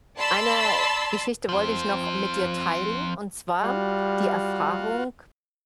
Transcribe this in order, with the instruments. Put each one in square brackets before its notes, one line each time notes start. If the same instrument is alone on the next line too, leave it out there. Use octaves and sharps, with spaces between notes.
[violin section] D5 A5 B5 C6 E6 A6
[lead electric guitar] F3 C4
[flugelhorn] G3 [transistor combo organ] F4 F#4